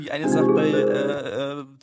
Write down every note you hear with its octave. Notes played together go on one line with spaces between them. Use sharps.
C3 D#3 G#3 C4 D4 F4
D#4
G4
G#4
A#4
C5
D5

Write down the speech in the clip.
Die eine sagt bei äh, äh,